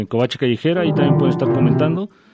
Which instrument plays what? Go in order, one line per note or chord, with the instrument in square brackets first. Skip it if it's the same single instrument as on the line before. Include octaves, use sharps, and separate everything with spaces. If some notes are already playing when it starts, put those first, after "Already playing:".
[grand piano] G#3
D#3 G3
D3 F3
D#3 G3
D3 F3
A#2
C3
C3 D#3
C3